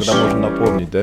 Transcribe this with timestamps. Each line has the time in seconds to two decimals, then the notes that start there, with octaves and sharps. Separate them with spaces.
0.11 E3 G3 C#4 G4
0.63 E3